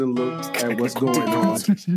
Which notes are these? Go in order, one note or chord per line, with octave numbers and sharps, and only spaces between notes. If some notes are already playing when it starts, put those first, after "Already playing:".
E3
C#4
F4
E4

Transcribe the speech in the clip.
and looks at what's going on